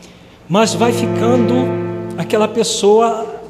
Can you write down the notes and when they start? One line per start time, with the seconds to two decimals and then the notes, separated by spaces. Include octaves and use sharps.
0.64 A2 F3 A3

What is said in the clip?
mas vai ficando aquela pessoa